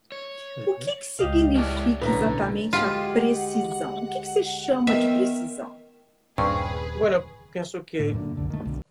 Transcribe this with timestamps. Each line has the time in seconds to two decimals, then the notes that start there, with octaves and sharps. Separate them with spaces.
0.12 C#5
1.19 C#2 G4 D#5 F5
1.56 G#3 C#4 D4 E4 D5
2.02 B1 A2 D3 C#4 B4 A#5
2.73 D2 G#3 F4 G4 F#5
4.87 D#3 F3 B3 A#4 E5 G5
6.38 D#1 G2 C4 C#4 G#4 B4 C#6
7.99 A2 D3
8.14 F#2 A#2 D3
8.37 C2 D3
8.50 D#3 A3
8.65 B1 D3